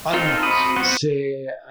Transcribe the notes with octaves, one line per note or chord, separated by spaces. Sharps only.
C4 D#4 F4 A4 A#4
C4 F#4 B5 D#6
B3 C4 F4 C5 F#5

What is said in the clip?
Palma, se